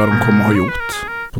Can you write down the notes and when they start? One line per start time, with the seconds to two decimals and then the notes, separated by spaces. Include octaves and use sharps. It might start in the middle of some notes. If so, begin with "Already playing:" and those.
Already playing: A#4
0.10 G#2 B2
0.55 C#5
0.68 B4
0.80 A#4
0.92 G#4
1.08 A#4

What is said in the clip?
jag de kommer ha gjort på